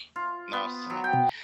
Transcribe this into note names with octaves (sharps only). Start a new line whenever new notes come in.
F4
B3
F#3
G5